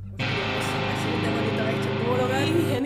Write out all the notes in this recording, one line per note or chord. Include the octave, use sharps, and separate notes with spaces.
G#2 C3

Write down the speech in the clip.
Most nagyon hosszan beszéltem, Anita meg csak bólogat. Igen,